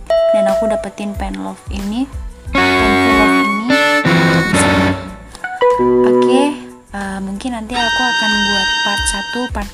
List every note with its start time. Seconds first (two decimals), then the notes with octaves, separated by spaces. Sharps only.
0.10 E5
2.55 C#4 F#4 C#6
3.70 D4 A4
4.05 E3 F3 C4 F#4
4.53 F#2 C#4 D4 A4
5.44 F#5
5.61 B4 B5
5.79 B2
7.74 A#5 G6